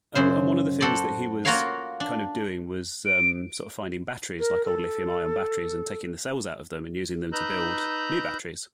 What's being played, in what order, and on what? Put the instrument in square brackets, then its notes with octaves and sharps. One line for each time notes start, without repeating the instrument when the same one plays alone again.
[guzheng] F#2 C#3 C5
F#4 A4 C5 D5
A#3 F4 F#4 A#4 C#5 F5
D4
[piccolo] D7
[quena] A#4
A4
[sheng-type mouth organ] D#4 B4 A#5 E6 F#6 G6